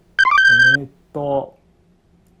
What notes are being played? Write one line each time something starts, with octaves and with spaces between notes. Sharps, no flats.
G6
C6
D6
G6